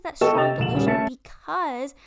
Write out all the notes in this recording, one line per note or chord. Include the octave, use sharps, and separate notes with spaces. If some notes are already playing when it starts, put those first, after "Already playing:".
B3 A4 D#5 G5 C#6 E7
C3 G4 D#5 G5 A6 F7
E1 A#1 E7 F#7
D#1 C#3 G3 C#4 D4
A3 C#4 E5 A5 A6 C#7